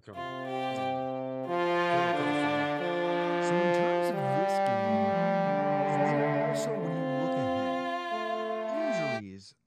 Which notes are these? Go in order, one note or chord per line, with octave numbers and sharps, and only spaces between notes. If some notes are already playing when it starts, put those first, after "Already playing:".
C3 F4
G4
F3 F4
D3 D4
F3 D4
G3
A3
F3
D3
A3
C4 F4
A3
G4